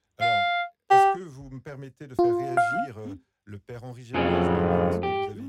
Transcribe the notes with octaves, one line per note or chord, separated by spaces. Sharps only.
F5
G4
F4
F5
F2 C#3 F#3 G#4
G4